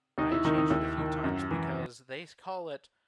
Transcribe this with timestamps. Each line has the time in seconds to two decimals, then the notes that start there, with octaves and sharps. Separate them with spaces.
0.18 D#2 D#4
0.32 E4
0.45 D#3 D#4
0.58 D#4
0.70 D#2 E4
0.98 D#3
1.24 F#2
1.51 E3